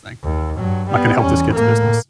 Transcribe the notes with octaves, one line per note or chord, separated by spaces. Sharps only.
D#2
G2 F#3
G3 B3
E2 C#4
A2 A#3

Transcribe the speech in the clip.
thing. Not going to help this kid's business.